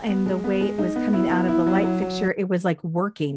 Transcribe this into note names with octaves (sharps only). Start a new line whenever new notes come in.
B3
G#3
B3
G#3
D#4
B3
E4
B3
E4
F#3
F#3
F#3